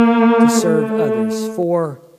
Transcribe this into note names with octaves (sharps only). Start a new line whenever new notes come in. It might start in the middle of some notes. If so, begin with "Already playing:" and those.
Already playing: A#3
A3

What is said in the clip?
to serve others. Four